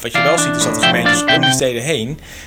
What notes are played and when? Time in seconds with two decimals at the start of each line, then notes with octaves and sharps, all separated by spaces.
0.14 E3 D5 F5
0.38 D4
0.61 A2
0.83 F3 E5 G5
1.05 D4 D5 F5
1.28 C3 E5 G5
1.43 G5